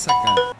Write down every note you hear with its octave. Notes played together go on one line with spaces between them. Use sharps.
F#5 B5
B5
B4